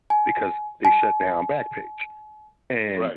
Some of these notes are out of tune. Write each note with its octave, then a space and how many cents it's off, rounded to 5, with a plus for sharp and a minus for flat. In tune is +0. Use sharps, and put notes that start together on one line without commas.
G#5 +25
G#5 +45